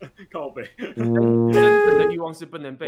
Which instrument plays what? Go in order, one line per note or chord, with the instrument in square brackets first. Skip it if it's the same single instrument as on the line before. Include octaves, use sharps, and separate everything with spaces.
[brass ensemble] A#2
[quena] G#4
[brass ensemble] A1 F2 A4